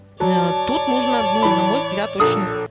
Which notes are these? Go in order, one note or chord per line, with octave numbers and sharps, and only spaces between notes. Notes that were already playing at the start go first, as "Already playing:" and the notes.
F#3 C#5 D5 A5
E3 B5
A#1 A4 D#6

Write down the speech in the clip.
э, тут нужно, ну, на мой взгляд, очень